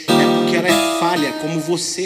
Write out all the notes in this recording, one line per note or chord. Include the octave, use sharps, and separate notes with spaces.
D#3 F3 G3 A#3 G4
E4 G#4 D5 D#5 F5
D#4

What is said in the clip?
é porque ela é falha, como você